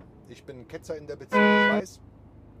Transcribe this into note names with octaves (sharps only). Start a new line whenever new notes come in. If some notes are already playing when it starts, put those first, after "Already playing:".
G#3 B4